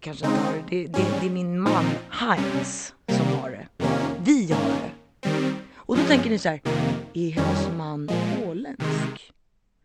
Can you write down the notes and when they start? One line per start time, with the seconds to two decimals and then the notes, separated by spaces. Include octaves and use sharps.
0.23 C#3 G#3 C4 D#4
0.94 G#2 G3 C#4
1.66 A#2 F3 C4 D#4
2.37 C3 G3 C#4
3.08 C3 G3 A#3
3.80 F2 C3 D#3 A#3 C#4
4.51 G#2 D#3 A#3 C#4
5.23 D#3 G3 C4
5.94 G2 F3 G#3 C#4
6.65 F2 C3 D#3 A#3
7.37 F2 D#3 G3 C#4
8.08 A#2 F3 G#3
8.80 C3 D#3 G#3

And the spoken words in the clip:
kanske inte har det. Det, det, det är min man Heinz som har det. Vi har det. Och då tänker ni så här, är hennes man åländsk?